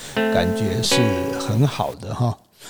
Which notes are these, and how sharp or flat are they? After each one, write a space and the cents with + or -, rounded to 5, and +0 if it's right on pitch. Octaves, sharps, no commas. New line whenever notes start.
A3 +0 C4 +0
C#4 -5 F#4 +25 B4 +0